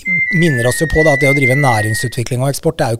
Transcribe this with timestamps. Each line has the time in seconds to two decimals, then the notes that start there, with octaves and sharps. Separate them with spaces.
0.05 C7
0.25 B6
0.46 A6
0.67 A#6
0.94 B6
1.22 C7
1.40 C7
1.49 B6
1.77 A#6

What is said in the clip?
minner oss jo på da, at det å drive næringsutvikling og eksport det er jo